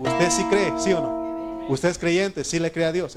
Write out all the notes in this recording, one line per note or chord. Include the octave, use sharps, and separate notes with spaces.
A#3 E4